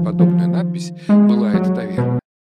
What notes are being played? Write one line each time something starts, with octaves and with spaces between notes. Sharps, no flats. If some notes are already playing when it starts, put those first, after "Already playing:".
Already playing: D#3 F3
F3
G#3
F#3
B2